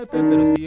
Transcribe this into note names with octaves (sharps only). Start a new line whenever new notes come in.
D#3 D4